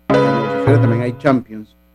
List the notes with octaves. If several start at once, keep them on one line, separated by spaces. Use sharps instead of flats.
C#3 G#3 B4
A#2